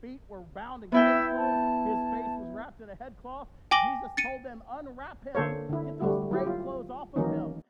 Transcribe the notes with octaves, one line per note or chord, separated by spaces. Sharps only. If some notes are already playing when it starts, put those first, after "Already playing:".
B3 E4 E5 G5
A5
G5 G#5 D6 A#6 F#7 G7
A6 C#7 D#7
D3 A#3 A4 C5 C#5
D3 E4
D3 G3 A3 F#4
F#3 E4 G4
F4
D#3 E3 F#3 A#3 C#4 D#4